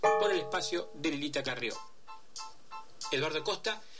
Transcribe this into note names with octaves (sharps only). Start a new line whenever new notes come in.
A4 D#5 G#5 C#6 D#6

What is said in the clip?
por el espacio de Lilita Carrió. Eduardo Costa